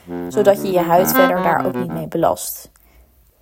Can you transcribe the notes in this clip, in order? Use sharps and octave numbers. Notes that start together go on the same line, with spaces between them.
F2
C3
D2
E3
D#2
C4
F#3
C3
B2
D#2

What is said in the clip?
zodat je je huid verder daar ook niet mee belast.